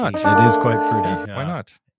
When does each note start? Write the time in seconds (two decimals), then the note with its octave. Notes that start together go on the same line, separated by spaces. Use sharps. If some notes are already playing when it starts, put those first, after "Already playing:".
0.14 D#4
0.24 D4
0.35 A#3
0.45 A3